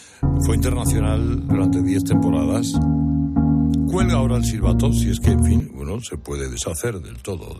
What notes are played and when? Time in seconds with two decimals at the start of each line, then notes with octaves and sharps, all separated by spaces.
0.23 E1 E2 C#3
0.86 E1 E2 C#3
1.49 G#2 E3 A#3 C#4
2.11 G#2 E3 A#3 C#4
2.74 D#2 D#3 A#3 C#4
3.36 D#2 D#3 A#3 C#4
4.00 B1 A#2 A#3
4.63 B1 A#2 A#3
5.24 E2 B2 A#3